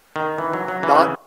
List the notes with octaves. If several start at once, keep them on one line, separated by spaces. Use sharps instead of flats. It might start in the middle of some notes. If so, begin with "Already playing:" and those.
D#3
E3
F#3
F#3
E3
C#3